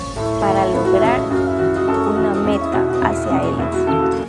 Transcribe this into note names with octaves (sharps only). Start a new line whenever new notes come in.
A2 A3
E3 A3
A2 B3
F#4
E4
E3 C#4
F#2 F#4
E4
E3 F#4
F#4
F#2 A4
E3 F#4
E2 C#4
E4
B2 F#4
F#4
E2 E4
B2 C#4
E2 E4
F#4
C#3 E3 A4
F#4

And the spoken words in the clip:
para lograr una meta hacia ellos.